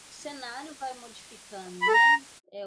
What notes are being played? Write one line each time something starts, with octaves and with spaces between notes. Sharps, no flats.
B5
A4
A#5